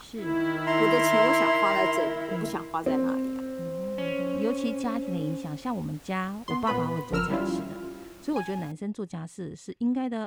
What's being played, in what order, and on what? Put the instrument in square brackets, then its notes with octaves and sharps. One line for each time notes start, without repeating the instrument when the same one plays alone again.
[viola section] D#3 E4
[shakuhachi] E5 [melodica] A#5 C6
[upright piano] C4
[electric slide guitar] C#4
[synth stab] B3 C6
A#2 B3 B4 B5
G1 F3 A#4 E6 F6
G3 C#4 E4 F4
G#5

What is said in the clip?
是，我的钱我想花在这里，我不想花在那里啊。嗯哼嗯哼，尤其家庭的影响，像我们家，我爸爸会做家事的，所以我觉得男生做家事是应该的。